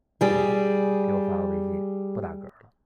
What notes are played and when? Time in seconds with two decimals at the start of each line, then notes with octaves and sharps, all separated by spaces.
0.21 G3 G#4